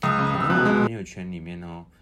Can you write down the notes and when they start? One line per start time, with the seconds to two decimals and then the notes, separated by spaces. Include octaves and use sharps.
0.03 C#2 D#6
0.19 C#3
0.35 C#2
0.40 E6
0.50 B2 F#6
0.65 G#3